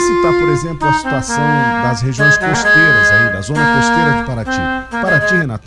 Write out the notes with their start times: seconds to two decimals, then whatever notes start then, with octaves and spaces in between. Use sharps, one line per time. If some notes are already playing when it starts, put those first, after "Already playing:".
Already playing: F4
0.81 D#4
1.03 C4
1.27 A#3
2.18 G#3
2.41 F#3
2.54 A#3
2.63 G#3
3.55 A#3
4.45 C4
4.91 A#3
5.06 G#3
5.21 G#3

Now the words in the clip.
citar, por exemplo, a situação das regiões costeiras aí, da zona costeira de Paraty. Paraty, Renato,